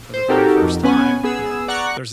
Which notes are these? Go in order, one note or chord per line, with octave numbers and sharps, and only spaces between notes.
C5
C4 D#4 F#4 G4 A4 A#4
F2
B3 C#4 B4 F#5 G#5
B3 G#4 E6
D5 F#5 A#5 C#6 F#6 C#7